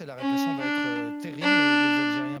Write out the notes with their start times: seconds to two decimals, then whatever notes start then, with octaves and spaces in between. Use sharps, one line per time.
0.19 C#4
0.60 D4
1.42 D4